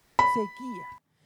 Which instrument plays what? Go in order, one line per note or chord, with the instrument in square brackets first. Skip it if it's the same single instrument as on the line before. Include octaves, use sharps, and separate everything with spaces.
[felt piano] B5